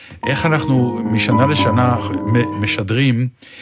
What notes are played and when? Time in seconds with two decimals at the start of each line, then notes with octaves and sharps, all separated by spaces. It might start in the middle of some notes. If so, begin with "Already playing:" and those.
0.23 G#2 A#5
0.50 D#3
0.77 G#2
1.05 G#2
1.31 G2 B5
1.58 G2 B5
1.86 G2
2.13 G2
2.40 D#3
2.67 D#3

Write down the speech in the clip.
איך אנחנו משנה לשנה משדרים,